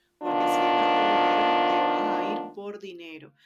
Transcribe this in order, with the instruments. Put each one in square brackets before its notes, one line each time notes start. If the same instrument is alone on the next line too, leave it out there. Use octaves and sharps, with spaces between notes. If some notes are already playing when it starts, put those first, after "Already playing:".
[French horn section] D#3 F3 B3 D4 F4